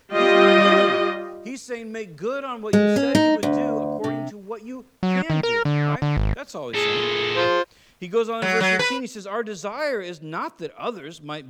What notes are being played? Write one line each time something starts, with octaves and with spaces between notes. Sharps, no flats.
G3 F4 G4 D#5
G#3
C#4
D#4
D2
C3
F#3
D#3
A#4
D3
D3
G#1
A#2 G#4 A4
F4 C5
F#3
F#3
B4